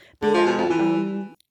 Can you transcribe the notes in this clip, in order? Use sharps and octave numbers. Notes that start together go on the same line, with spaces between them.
D3
F3
B2
F2
E3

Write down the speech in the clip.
der ähm,